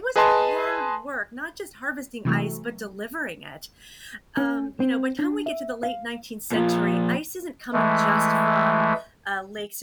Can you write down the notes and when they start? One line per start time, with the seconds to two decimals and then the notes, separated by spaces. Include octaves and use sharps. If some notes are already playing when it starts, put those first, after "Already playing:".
0.16 G#4 B4 D#5 G#5 A5 C6
2.25 C3 E3 F#3 A3
4.37 C#4
4.80 C4
5.19 D4
5.46 E5
5.83 F5
6.52 A#2 F3
7.73 E3 G#3 A3